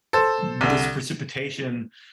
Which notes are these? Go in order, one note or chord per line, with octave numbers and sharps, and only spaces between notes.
A4 C5
C2 D3